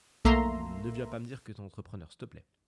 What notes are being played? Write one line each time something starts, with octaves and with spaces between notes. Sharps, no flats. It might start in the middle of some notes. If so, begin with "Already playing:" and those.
B1 A3 A#3 E5 A#5 C6